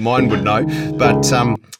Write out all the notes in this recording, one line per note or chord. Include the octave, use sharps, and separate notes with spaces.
C#2
D#3
C#2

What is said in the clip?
mine would know, but um,